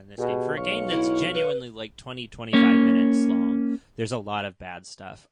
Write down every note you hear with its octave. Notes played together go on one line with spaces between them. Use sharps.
B2 G4 G#4
B1 C#5 F5 C#6
E4
B4
A#3 C#4 C#5